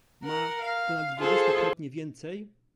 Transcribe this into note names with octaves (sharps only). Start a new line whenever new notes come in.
A#4 F#5
F5
F4 G#4 A4 C5